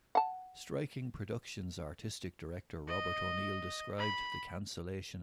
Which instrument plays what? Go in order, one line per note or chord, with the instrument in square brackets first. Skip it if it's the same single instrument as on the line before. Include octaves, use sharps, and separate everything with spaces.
[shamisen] F#5 A5
[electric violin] D#5
B5